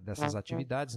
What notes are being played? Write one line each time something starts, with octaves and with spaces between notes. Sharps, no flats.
D3
E3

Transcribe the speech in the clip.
dessas atividades,